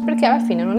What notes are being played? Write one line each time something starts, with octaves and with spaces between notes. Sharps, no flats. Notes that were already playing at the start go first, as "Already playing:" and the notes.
Already playing: A#3 D4